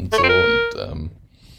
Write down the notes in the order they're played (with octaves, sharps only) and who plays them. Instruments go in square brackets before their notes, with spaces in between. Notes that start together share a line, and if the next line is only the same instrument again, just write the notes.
[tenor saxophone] A3
C#5
C4
A#4